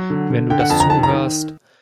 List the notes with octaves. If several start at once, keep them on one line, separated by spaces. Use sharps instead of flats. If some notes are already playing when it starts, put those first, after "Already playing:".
Already playing: F#3
D3
D3
D3 G5
F#5
F2 A5
A#5
D#3 A5
A#5
D#3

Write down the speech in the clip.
wenn du das zuhörst,